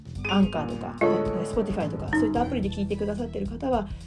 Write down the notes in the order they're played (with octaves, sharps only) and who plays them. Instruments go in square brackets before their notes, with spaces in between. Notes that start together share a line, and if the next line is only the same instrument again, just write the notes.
[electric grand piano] G#4 [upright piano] D#7 F7
[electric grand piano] D#2 A#2
[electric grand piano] A2 D3 G#3 [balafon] F4 [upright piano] A4 C#5 D#5
[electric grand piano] F#2 [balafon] D#4